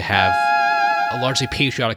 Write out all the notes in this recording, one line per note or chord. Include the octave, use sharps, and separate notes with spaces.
F5 G#5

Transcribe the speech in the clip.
have a largely patriotic